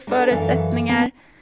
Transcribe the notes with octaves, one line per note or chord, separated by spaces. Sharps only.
A#3 D4 A4
F#2 E3 F5
B3 A5